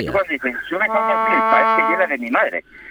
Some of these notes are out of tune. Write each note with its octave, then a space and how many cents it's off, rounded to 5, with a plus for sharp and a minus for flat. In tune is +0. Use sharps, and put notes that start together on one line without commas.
A3 +20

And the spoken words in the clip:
Que tú cuando dices, subes a un 2000, parece que llena de mi madre.